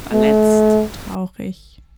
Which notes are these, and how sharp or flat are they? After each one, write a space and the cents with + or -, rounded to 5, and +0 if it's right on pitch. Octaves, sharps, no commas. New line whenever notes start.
A3 -40